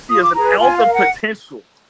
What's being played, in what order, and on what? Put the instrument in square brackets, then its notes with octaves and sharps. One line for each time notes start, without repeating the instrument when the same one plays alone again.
[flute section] F4 D#6
D6
G#4 B4 A#5
F4 G#5
F5
A#4
F#5